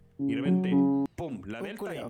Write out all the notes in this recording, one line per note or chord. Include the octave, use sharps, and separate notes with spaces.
C#3
F#3
C#3